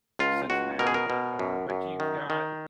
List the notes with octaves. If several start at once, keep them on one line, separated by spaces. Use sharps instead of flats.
C#2 F4
C#2 F#4
B2 A#4
G#4
A#4
B2
F#2
F#2
D#3
D#3